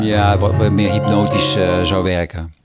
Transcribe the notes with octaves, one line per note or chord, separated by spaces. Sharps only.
F#2 A2
C#3 G#3
C5 F5
F#5 C6
D#4 F4 F#4 C#5
C6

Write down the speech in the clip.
Ja, wat, wat meer hypnotisch eh, zou werken.